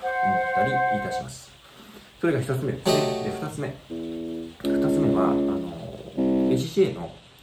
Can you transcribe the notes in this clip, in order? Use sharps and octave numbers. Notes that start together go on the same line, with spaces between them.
C5 F#5
F#3 A3 F#4 G4 D#5 E5
E2
C#2
C2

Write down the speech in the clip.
思ったりいたします。それが1つ目ですね。で、2つ目。2つ目は、あの ACCA の